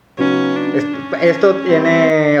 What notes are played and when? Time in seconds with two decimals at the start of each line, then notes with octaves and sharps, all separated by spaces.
0.18 C#3 F#3 B3 C#4 D#4
0.56 D4
0.93 C#4
1.68 G3 B3 C4 E4